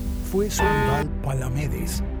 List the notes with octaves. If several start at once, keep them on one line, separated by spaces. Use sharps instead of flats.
G#3 A5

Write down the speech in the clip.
fue su rival Palamedes